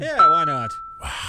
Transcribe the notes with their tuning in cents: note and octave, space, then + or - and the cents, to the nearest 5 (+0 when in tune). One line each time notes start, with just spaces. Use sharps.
E6 +15